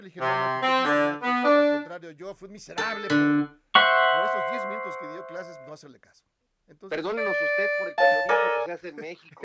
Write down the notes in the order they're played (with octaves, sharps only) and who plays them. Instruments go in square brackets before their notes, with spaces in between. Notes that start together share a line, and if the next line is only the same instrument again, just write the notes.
[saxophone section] C3
C4
D3
B3
D4
[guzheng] A4
D3
[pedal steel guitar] C5 E5 F#5 C#6
[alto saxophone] D5
[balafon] C#5 F5 [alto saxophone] A5
[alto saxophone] A4 [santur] A#4 D5 G#5